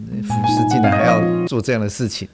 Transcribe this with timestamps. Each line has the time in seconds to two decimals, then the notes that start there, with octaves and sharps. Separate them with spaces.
0.12 G#3
0.30 A#2 G#5
0.44 G#5
0.49 D#4
0.57 G#5
0.66 A#2 F#5
0.84 C4 F5
0.92 D#5
1.00 C#5
1.03 F3 D#5
1.21 F4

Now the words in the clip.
服侍，竟然还要做这样的事情。